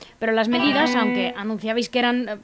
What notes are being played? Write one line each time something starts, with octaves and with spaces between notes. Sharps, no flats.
E4
G4
G#3
G4
B3